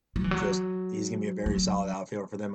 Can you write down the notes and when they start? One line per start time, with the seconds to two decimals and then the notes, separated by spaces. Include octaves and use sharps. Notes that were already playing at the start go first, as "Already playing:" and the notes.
0.16 F#3
0.24 E3
0.31 F#3
1.46 F#3